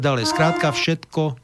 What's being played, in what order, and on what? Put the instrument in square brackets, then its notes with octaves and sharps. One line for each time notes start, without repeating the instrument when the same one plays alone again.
[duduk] D#4
[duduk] F4 [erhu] F5
[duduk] F4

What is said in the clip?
ďalej. Skrátka všetko,